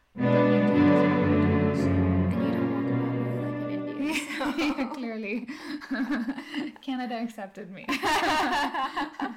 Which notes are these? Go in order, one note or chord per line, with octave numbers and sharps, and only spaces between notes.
B2 G#3 B3 D4
G2 D3 F#3 B3 D4
F#2 D3 F#3 A3
F#2 C#3 F3
A#2 G3 A#3 C#4 F4
B2 G3 A#3
D4